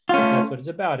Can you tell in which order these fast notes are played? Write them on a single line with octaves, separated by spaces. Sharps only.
F4 C#4 A3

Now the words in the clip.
that that's what it's about.